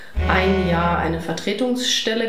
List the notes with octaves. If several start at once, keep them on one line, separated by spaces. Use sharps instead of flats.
D#2 F#3 G#3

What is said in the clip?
ein Jahr eine Vertretungsstelle